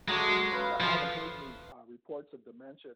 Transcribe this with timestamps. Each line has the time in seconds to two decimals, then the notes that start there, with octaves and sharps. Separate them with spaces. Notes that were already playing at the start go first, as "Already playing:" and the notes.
0.08 F#3 G#3 A3 D4 F#4
0.51 C#4 F4 B4 F5
0.80 F3